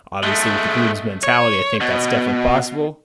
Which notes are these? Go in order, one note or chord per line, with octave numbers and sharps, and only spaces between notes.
G#3 A3
C#5
B2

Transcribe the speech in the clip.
Obviously, with the Gruden's mentality, I think that's definitely possible.